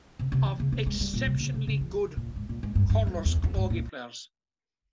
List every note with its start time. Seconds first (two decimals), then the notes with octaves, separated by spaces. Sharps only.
0.19 C3
0.32 C3
0.46 E3
0.60 C#3
0.72 C3
0.86 G#3
1.01 G3
1.14 A#2
1.27 C3
1.41 C#3
1.54 C3
1.67 C#3
1.81 F3
2.17 A#2
2.36 G#2
2.49 A#2
2.63 G#2
2.75 G2
2.90 G2
3.07 F2
3.25 E2
3.44 F2
3.57 G#2
3.70 A#2